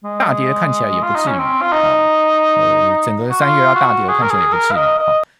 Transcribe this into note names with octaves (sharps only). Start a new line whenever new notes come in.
G#3
F4
D#4
C#4
C4
F4
D#4
F#4
F4
F#4
G#4
A#4
G#4
A#4
F5
D#5
D#5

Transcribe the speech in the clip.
大跌看起来也不至于哦。呃，整个三月要大跌，我看起来也不至于哈。